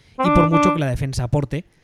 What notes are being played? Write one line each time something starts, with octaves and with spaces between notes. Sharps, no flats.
C4
D4
D4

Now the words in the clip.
y por mucho que la defensa aporte,